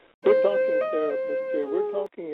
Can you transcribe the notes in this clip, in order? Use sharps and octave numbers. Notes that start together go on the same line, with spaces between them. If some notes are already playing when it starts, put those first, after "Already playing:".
C5
C5
D#5
C5
G#4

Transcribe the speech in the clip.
We're talking therapists here. We're talking